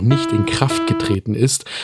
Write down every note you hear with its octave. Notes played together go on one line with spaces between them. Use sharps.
E4
E4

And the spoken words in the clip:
nicht in Kraft getreten ist.